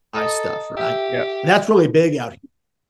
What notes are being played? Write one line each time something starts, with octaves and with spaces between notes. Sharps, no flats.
A4 D#5 A#5 D#6
G4 E5 G5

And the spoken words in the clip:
stuff, right? Yeah. And that's really big out here.